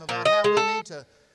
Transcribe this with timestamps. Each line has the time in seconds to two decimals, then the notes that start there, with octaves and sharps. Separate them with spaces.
0.09 A#2
0.25 D#5
0.44 G#3
0.57 A4